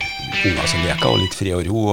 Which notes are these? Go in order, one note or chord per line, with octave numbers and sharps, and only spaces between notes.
G5
G3
E3
B5